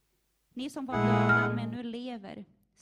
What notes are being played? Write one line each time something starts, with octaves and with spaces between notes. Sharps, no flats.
A#1 G#3 A3 E4 G#4 F#5
F6